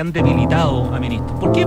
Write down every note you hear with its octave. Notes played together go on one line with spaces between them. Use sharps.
E1 E2 C3 E3
A2 F3 A3 E4 G4